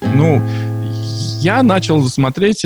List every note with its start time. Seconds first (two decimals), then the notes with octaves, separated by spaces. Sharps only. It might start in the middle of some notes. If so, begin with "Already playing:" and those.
0.02 A2 C4 G#4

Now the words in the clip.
Ну, я начал смотреть